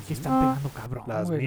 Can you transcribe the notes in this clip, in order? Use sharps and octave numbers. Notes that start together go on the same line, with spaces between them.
C4